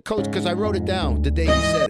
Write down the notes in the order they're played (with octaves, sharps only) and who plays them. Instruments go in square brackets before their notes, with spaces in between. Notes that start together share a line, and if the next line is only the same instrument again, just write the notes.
[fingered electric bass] G#2 [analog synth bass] C#3
[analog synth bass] F2
D2
[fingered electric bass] G#2 E3 [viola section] D#5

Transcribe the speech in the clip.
coach because I wrote it down the day he said